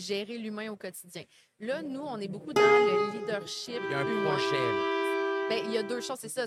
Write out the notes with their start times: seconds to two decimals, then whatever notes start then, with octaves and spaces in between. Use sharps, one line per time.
2.56 G#4
3.71 E4 G4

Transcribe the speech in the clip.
C'est gérer l'humain au quotidien. Là, nous, on est beaucoup dans le leadership Il y a un humain. projet, là. Ben, il y a deux choses, c'est ça.